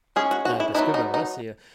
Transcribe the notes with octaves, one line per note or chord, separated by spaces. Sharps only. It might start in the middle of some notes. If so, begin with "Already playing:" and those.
G#3 C#4 G#4
F#4
F#4
E4
F#3 B3 D#4 E4
D#4
D#4